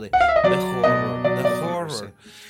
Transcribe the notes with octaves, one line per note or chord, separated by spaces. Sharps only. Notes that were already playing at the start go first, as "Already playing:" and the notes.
F#5
F5
E5
D#5
F#3 D5
B2 D#5
F#3 D5
D5